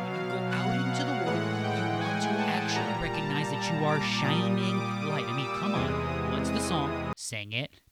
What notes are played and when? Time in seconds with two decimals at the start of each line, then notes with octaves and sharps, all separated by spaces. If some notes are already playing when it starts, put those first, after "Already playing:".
Already playing: B2 F#3 F5
0.13 F5
0.51 F#5
1.26 A2 E3 G#3 F#5
1.63 G5
2.01 G#5
2.38 A5
2.76 A#2 G3 A#5
3.13 A5
3.88 D6
4.24 A#2 G3 D#6
4.62 D6
5.00 D#6
5.37 E6
5.75 E2 C3 E3 G#3 D#6
6.49 D#6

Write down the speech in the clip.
When you go out into the world, you want to actually recognize that you are shining light. I mean, come on. What's the song? Sing it.